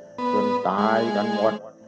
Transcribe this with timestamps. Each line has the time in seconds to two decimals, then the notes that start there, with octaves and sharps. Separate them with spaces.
0.18 B3
0.78 G#3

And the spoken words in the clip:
จนตายกันหมด